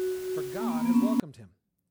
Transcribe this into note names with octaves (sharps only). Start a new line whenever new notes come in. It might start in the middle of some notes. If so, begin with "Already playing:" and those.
Already playing: F#4
A#3
B3
A#3
B3
C#4